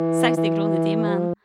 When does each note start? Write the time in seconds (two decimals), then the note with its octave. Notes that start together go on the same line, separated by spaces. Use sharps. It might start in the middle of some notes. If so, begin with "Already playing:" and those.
Already playing: E3
0.37 E3
1.08 F3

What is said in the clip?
60 kroner i timen.